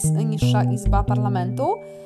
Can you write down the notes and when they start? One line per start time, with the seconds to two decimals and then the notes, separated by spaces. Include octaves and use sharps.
0.04 D#3
0.42 B2
0.86 G#1
1.08 B2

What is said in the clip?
niższa izba parlamentu,